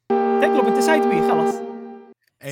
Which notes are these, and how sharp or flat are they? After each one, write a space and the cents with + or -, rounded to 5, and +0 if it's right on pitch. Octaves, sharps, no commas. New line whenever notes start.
A#3 +0 G4 +20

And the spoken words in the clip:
تقلب أنت side B خلاص. إي.